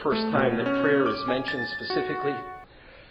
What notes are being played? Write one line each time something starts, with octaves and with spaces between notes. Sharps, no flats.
A3
B2
C#4
D6
G#5
A6
F#4